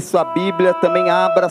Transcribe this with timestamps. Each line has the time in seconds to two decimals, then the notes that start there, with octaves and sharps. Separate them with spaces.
0.18 E4
0.84 E5